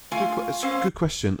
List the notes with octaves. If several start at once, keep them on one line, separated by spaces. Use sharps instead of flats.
A3 F4 F5 G#5
C4 C#4 C5 F5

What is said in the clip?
Good, good question.